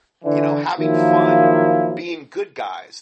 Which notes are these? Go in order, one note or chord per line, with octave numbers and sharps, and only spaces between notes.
D3 E3
D#3 F3 F#3 A#3 E4